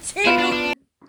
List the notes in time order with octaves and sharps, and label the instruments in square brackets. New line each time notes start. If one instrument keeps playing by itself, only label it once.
[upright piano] B3 F4 B4 F5 [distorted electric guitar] E4
[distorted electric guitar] D4
D4